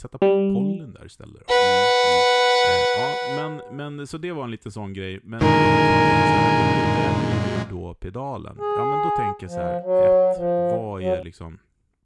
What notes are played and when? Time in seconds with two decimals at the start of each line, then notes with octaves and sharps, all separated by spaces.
0.22 G3
1.49 B4 F#5
5.41 F#2 A#2 D3 D#3 G#3 A#4 G#5
8.59 G#4
9.46 F3
9.83 F#3
10.35 F3
11.01 F#3